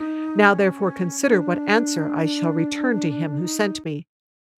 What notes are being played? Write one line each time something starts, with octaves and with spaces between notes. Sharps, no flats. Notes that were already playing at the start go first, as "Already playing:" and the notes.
Already playing: D#4
D4
C#4
D4
D#4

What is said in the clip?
Now therefore consider what answer I shall return to him who sent me.